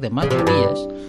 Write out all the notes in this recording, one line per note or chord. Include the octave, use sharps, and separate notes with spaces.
C#3
C3
E2
G2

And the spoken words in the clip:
de majories,